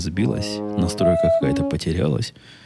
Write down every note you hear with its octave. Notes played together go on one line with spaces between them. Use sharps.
G#2
E5
C#4